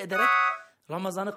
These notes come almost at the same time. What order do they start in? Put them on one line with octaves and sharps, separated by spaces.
F#5 D#6 C#5 E5